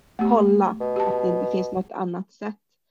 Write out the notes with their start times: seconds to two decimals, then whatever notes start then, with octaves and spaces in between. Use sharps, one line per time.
0.19 A3 B3 G4
0.80 B2
0.96 G4 A5